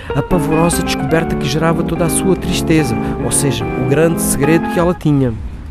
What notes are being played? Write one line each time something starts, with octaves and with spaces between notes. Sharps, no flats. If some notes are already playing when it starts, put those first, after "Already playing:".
A#4 A#5
D#3 G#3 C#4 A4 A5
G#4 G#5
G#5
D3 G3 C4 G4 G5
G4 G5
F#5
F5
D3 F#3 A3 C#4 F#4 F#5
E3 G3 A#3 C#4
D#3 G#3 C4 G4 G5
C#3 F3 A3
C#3 E3 A3 G4 G5
C#3 F3 A#3 C#4
D#3 F#3 B3 G4 G5
E3 G#3 C4
F3 A3 C4 G#4 G#5
G#4 G#5